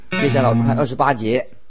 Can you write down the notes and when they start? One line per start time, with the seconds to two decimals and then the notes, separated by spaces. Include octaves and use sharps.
0.12 F#3
0.19 A3
0.25 A#2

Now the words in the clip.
接下来我们看二十八节，